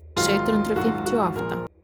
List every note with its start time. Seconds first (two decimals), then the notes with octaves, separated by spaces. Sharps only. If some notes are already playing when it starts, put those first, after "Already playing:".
0.16 A#1 G#2 D#3 F#3 F4
0.76 A#1 G#2 D#3 F#3 F#4
1.06 F#4
1.35 A#1 A#2 F3 A#4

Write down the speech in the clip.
1758